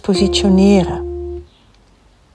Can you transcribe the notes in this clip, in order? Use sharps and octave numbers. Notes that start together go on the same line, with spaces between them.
D2 F4